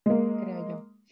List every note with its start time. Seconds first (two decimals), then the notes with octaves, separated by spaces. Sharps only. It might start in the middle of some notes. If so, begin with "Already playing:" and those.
0.06 G#3 A#3